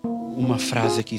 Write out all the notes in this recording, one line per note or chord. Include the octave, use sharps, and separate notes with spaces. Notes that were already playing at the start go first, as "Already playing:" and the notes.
A#3
C4
F4 G#4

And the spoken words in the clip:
uma frase aqui.